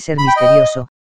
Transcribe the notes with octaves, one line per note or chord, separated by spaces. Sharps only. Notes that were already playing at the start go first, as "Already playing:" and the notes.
B5
G5
D#5